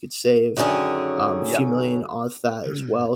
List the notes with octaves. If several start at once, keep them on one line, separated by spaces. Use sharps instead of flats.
F#2 D3 D#3 C#4 G#4